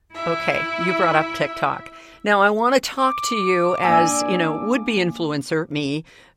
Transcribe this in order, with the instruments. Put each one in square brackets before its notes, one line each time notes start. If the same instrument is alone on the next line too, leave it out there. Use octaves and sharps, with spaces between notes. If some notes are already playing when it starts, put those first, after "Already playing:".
[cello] E4 [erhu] E5
[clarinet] D6
[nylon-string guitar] A#3 D4 [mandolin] G#5 E6